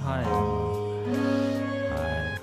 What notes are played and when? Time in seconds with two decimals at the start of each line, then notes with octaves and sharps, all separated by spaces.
0.24 G#2
1.05 B3 C#4 D#5
1.58 C#5
2.01 G#5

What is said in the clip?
本当はい。はい。